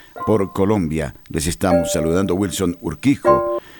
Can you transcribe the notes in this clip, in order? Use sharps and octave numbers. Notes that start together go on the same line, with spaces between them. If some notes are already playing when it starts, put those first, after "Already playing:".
B4 F5 C6
B4 D5 G5
F4 B4 D5 G5 C6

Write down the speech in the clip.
por Colombia. Les estamos saludando Wilson Urquijo,